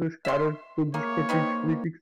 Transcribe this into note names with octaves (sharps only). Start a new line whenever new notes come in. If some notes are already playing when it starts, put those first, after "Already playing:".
E5 C6
A#3 G#4 C#5
C4 D#4 B4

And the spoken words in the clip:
as caras de todos os partidos políticos